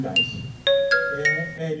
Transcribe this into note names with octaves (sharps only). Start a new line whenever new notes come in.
F7
C#5
B4 F6 G#6
A#6 C#7